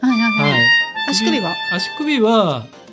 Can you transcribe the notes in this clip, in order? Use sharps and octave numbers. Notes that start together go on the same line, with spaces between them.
D6
C6
A#5
A5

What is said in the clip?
はいはいはい、はい。足首は？足首は